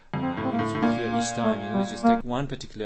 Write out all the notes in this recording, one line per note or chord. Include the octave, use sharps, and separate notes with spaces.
F2
C4
A2
C4
A#3
A2
A2
A#2 A#3
A#3
A3
G3
A#3